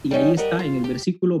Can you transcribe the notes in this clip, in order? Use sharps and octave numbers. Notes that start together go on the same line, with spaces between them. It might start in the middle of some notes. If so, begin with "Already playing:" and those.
G3 A#3 C#4 D#4
G3 G4 A#4 D#5 F#5
F4
G4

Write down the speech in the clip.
y ahí está en el versículo